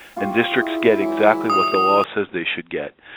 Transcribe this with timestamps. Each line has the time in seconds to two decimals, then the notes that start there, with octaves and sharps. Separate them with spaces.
0.16 F4 G4 C#6
0.51 E4 G#4 D5
1.01 E3 F#3 G#3
1.50 D#6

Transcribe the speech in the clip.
and districts get exactly what the law says they should get.